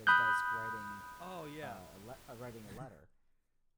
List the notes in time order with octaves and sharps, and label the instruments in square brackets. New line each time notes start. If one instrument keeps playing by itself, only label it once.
[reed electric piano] B5 D#6 F#6 G6